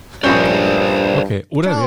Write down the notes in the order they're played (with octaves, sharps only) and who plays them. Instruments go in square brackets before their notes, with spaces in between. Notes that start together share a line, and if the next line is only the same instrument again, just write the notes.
[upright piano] A#1 G6 [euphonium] G2 [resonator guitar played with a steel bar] C#4 [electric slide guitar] A#4 C5 D5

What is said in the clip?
Okay. Okay, oder Ciao.